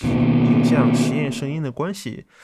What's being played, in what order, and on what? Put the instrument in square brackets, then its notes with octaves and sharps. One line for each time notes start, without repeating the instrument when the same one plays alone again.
[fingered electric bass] B2 D#3 A#3